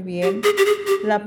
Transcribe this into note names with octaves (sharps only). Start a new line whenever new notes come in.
G4
G#4
G4
G#4
G4